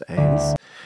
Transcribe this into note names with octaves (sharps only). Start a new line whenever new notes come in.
D2 D3